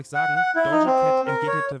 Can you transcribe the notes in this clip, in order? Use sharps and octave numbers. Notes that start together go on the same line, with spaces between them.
F#5
F#5
E4
D#4
C4
A#4
C#5